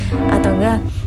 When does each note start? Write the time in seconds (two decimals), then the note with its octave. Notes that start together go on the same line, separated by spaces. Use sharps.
0.12 G2 F#3 C4 C#4 E4 A#4